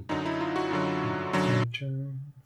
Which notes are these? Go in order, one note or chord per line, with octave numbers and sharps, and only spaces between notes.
F#2 D3 F#3 D#4
E4
F4
F#4
F#2 D3 F#3 F4
F#2 D3 F#3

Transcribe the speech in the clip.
Add a turn